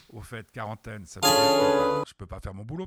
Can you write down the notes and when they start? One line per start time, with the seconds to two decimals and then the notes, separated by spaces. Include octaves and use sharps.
1.23 D3 C#4 F4 G#4 G#5 A5 B5
1.58 B4